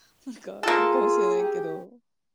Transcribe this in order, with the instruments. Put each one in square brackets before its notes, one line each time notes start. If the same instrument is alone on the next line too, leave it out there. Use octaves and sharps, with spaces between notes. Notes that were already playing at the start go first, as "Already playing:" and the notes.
[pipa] A#3 A4 [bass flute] F4 [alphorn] G#4
[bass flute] G4